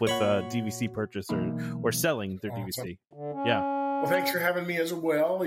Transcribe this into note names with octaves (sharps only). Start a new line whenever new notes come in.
A#2 F#4 C#5 B5
B1 E3 A#3 D#4 E4 B5
D3
C#4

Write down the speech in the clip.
with uh, DVC purchase or or selling their Awesome. DVC? Yeah. Well, thanks for having me as well.